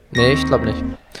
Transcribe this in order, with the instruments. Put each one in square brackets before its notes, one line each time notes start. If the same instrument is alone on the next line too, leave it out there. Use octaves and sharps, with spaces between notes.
[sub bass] D#2 [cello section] D#3 A#3 [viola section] C4 [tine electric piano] C#6 A#6